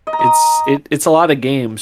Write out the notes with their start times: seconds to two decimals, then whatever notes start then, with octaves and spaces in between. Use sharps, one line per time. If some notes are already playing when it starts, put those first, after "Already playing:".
0.07 D#5
0.13 A#5
0.19 D#5
0.25 D#6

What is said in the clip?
it's it, it's a lot of games.